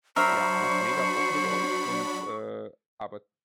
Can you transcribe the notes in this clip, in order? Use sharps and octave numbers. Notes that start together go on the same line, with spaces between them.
F#3 D4 A#4 C5 E5 B5 C#6